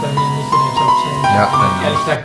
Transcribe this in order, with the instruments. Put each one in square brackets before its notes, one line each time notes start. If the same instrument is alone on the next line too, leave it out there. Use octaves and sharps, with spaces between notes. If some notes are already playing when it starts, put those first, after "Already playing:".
Already playing: [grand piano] B2 G#3 B3 A#5
B5
C6
A#5
B5
G5
D6
C#6
C#6